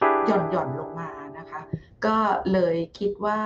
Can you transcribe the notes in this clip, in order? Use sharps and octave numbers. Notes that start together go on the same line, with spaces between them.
D4 E4 G4 G#4 B4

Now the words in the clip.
หย่อนหย่อนลงมานะคะก็เลยคิดว่า